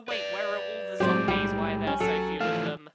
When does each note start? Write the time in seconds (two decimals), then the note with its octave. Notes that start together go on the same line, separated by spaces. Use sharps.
0.08 B4 D5
1.00 A2 F#3 G#3 C4 G4 C5 D5
1.28 B1 G3 G4
1.87 C#4
2.01 F#3 A4
2.41 E3 F3 A3 F5